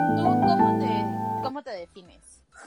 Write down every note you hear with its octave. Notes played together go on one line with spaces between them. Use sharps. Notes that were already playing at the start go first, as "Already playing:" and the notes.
Already playing: E3 D4 G5 F#6
A2
B3 F#5
G3 G5
A2 A5